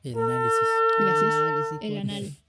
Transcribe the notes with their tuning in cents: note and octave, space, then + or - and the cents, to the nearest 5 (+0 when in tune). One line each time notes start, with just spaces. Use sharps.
A4 +40